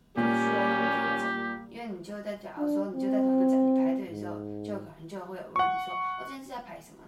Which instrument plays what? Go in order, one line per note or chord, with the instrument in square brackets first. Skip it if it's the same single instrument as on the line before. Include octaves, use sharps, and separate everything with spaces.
[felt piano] A#2 [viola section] G3 A#3 [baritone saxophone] C#4 [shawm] G4
[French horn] D4
C4
G#2
[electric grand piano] F#5 C#6